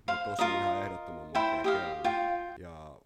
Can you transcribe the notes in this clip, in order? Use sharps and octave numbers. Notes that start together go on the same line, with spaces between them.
C5 F5 C6
F4 A#4 D#5
E4 C5 G5
G4 D#5 F5
F4 G5